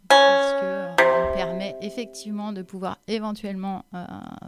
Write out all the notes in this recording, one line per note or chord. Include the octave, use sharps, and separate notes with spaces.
C#4
C3